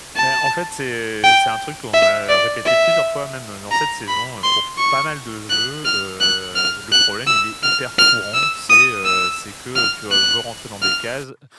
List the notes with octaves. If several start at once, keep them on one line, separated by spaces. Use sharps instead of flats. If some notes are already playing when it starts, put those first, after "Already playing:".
A5
G5
E5
D5
E5
A#5
B5
C6
C#6
F#6
F6
F#6
F6
F#6
E6
F6
F6
E6
D#6
E6
F6
F#6
F6